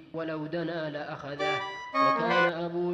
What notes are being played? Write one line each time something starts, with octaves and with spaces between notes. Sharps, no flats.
G4 D5 D6
B5
C#4 D#5 C#6
A#3
B4 C5 D5 F#5 B5 C6